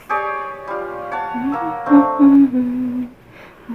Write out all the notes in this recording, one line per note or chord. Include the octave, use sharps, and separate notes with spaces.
G4 G#4 C#5 D5
G3 F4
C#5 F#5 A5
A#3 E6
A3 C4 D4